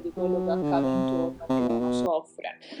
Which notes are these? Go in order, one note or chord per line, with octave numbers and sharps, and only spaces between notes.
F#3
D3
C#3
C3
C3
B2
A#2
B2